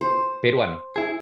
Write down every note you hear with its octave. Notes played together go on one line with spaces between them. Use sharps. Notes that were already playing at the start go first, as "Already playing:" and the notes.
C5
E4 G#4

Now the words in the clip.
Peruano.